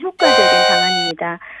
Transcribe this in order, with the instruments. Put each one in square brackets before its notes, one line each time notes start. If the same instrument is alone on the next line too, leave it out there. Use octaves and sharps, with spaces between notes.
[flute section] C5 D#5 G5 [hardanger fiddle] F#5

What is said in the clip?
효과적인 방안입니다.